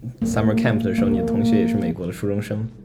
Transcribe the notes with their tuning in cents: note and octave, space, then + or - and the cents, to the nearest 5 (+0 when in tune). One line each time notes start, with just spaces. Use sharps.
A#3 -35
A#3 -20